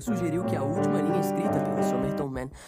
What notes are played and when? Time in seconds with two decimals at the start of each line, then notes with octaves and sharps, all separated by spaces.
0.07 A#2 F#3 A#3
0.40 A2 F#3 C4
0.75 D3 G3 D4
1.09 G3 D4 F#4
1.42 G2 D3 F#3 C4 D#4
1.77 G3 C4 D#4